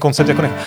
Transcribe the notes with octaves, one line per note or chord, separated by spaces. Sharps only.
G2 D3 A3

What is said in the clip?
koncept jako nech...